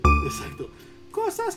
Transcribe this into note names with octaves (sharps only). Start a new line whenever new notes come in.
D2 D6 D#7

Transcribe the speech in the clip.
exacto. Cosas